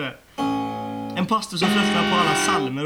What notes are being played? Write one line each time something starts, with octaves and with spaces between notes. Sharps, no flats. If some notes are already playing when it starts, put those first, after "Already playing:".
A1 C#4
G#3 G4 F#5
G3 E4